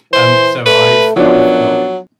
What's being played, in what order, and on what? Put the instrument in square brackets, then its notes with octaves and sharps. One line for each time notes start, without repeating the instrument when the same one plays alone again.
[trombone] E3 [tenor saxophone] C5
[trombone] A3 [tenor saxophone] B4
[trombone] F#2 [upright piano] F3 B3 D4 [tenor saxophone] F#3